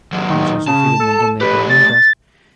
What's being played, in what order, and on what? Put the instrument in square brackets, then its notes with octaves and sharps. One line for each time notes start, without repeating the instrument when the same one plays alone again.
[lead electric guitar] D#2 F#3
[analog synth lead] D#3
[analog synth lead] C#3 [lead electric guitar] A5
[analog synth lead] A4
[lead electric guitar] A3 G4 [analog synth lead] B4
[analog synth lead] A6